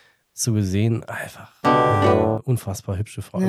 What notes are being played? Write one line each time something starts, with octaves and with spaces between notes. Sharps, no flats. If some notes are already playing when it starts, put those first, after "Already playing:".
C#2 B2 D3 B3 G4
A2 D4 F#4 B4